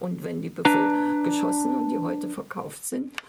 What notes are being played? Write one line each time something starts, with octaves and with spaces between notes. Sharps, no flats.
D4 B4 A#5